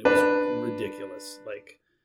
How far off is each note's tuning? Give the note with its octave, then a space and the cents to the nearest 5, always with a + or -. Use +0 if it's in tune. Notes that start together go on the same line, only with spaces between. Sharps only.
D4 +15 B4 +0